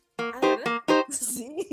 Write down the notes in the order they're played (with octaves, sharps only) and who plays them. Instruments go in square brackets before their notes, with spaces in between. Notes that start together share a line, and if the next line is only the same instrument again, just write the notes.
[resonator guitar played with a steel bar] A#3
D#4 G4 C5
A#3
D#4 G4 C5